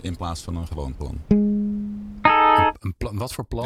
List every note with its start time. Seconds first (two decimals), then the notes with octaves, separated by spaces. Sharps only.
1.31 G#3
2.25 D#4 G#4 A4